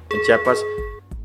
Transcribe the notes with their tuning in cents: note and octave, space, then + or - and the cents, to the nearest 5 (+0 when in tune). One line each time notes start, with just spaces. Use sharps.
G#4 +25